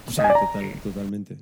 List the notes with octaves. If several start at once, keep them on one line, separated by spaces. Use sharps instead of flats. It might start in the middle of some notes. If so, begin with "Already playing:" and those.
D#5
G#5
D5
A#5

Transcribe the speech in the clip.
O sea, Sí, total, eh, totalmente.